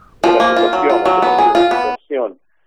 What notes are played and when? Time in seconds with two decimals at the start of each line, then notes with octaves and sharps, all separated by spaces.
0.24 F3
0.40 A#3
0.56 F4
0.73 F#3
0.90 F4
1.06 F#3
1.22 B3
1.38 G#4
1.55 F4
1.71 B3